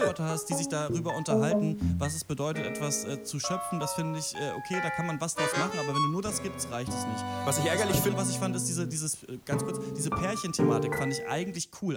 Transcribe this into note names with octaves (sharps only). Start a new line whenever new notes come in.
D5
G#4
C#4
A#2
A5
A3
G#3
F2
A#6
A3 C#4 G#4 A#4 A#6 D7
D5 F5 C#6 E6
C#5 A#5 E6
G#5 G#6
C5 G#5 F6 A6 B6 D7
D#4 B4 D5
F3 C#4 G#4
A4
C#6
E2 C3 C#5
G2 B3 D5 F#5 B5
B2 A3 B3
C2 C#3 A3
D6
D3 A#3 G4
B6